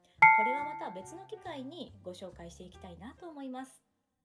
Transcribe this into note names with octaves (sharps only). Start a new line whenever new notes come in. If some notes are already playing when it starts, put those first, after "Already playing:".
A5 F6 C7 C#7